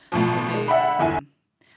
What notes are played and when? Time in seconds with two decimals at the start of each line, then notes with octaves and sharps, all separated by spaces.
0.12 A1 B2 F3
0.54 G#3
0.68 E5 F#5 G5 B5
0.99 G1 E2 E4 G#5